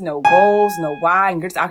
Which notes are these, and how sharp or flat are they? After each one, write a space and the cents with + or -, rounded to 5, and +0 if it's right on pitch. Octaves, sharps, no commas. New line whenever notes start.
G#5 -15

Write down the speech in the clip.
no goals, no why, and you're just out